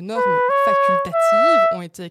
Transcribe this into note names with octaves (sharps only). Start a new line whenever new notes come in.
B4
C#5
E5